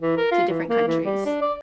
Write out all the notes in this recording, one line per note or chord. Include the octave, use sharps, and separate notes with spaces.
E3
A#4
F4
E3
A#3
E3
G3
D4
D5